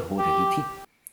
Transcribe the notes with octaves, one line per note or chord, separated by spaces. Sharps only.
G4